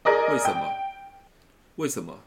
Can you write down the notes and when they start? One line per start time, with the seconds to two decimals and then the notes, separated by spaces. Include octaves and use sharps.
0.05 G#4 A#4 D5 D#5
0.45 G5